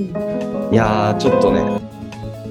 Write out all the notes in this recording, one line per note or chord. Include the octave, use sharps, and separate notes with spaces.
G#3 D#5
B3
G#3 C#5
F3
F3
G#3
B4
B3 C5
G#3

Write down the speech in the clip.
いやー、ちょっとね、